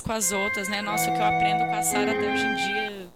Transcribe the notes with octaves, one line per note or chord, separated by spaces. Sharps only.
C5
E3 F#5
C4 G#4
G5